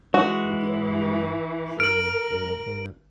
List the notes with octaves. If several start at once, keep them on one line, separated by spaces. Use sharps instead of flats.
E3 G#3 F#4
A#4 F6 D7 F#7